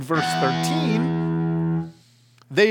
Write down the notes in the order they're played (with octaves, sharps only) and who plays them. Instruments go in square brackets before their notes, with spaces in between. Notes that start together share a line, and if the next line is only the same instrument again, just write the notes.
[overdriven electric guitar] E2 F#5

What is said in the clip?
verse 13, they